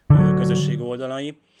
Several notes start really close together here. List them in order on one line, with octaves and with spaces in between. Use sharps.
D3 E3 F#3